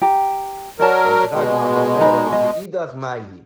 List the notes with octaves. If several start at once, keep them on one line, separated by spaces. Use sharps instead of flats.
G4 A#5
F#3 A#4 C#5 D5 A5
B2 G#3
D#4 A#5 B5
D#5